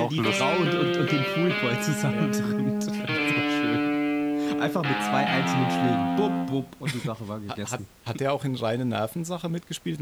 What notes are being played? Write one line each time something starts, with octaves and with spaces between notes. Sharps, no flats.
G3
F3
G3
G#3
D#3
D3
G#2
F2